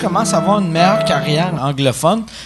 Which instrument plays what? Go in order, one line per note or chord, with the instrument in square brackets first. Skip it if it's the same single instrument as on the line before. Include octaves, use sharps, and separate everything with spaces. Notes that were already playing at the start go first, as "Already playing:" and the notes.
Already playing: [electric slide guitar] G2 E3 A3
[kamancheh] E5
[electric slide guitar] D#3 F#3 A3 C#4 [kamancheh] E5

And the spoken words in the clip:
commence à avoir une meilleure carrière anglophone,